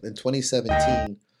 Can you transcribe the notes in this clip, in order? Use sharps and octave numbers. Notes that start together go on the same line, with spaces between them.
D2 D#5 G5 A#6